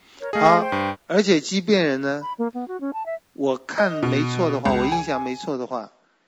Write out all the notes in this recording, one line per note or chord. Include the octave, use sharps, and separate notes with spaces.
A#4 C#5
A3 G#4 D#5 F5
C5 G5
G2
B5
A#3
B3
F#4
C#4
A5
E5
D#5
B2
C#2
G#5